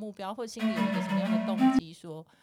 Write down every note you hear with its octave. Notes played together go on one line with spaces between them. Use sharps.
A3
G3
F#3
G3
A3
C4